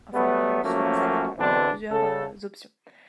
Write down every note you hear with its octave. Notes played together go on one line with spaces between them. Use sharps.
F#3 G3 A3 B3
F#2 F3 A3 A#3 C#4 F#4
E2 B2 D3 E3 C4 D4
C#3 A4